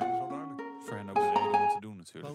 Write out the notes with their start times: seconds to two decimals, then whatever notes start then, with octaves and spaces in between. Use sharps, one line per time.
0.01 F4 F#5
0.30 C#4
0.59 A#4
0.88 A#4
1.15 G#4 G#5
1.36 A#5
1.44 G#4
1.54 G#5